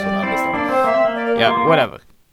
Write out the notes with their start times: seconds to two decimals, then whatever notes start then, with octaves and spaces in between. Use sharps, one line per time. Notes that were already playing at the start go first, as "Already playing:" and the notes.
Already playing: G3 D5
0.23 C4 E4
0.54 A#3 D4 D5
0.69 C4 C5
0.84 A#3 E5
0.94 C4
1.05 A#3
1.15 D5
1.26 A#4
1.36 G4
1.47 A#3 F4
1.57 A#3
1.67 C4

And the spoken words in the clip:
så hun endrer stemme. Ja, whatever,